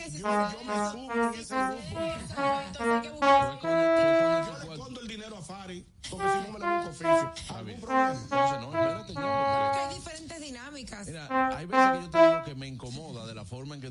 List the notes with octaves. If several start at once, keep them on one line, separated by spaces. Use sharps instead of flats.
G#3
G#3
A#3
C4
E4
C#4
A#3
C#4
E4
G4
F4
E4
C4
C#4
E4
C#4
C4
C4
E4